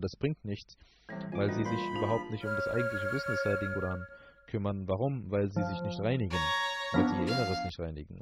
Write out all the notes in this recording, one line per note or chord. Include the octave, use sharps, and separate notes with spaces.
A2 C3 E3 G3
F2 C5 G#5 D6
D2 G3 D#4 A4 B4
A#2 B5 C6 G6
A#1 F3 D#4
C#5 F6
F3
C#5 A#5
F3 B3 D4
F5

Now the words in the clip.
Das bringt nichts weil sie sich überhaupt nicht um das eigentliche Wissen des Heiligen Koran kümmern. Warum? Weil sie sich nicht reinigen, weil sie ihr Inneres nicht reinigen.